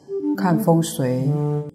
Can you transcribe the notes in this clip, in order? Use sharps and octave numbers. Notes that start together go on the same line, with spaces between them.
G4
D4
G3
A3
E3
E3
D3